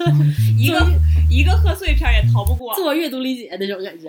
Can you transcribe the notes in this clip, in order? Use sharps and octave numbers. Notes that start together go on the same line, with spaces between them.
D3
A2
D#2
A1
A#1
A#2
D#2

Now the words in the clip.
一个一个贺岁片也逃不过自我阅读理解那种感觉。